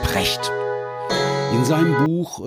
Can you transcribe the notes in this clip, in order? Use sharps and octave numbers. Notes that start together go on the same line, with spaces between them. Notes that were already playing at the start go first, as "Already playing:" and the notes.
Already playing: B2 B3 F#4 G#4
B4
C#3 F#3 E4
G#4
B4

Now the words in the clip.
Precht. In seinem Buch